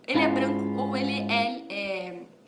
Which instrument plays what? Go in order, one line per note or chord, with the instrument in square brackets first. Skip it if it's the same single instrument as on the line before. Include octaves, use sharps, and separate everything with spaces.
[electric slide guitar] G#2 F4 [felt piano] C#4 E4 B5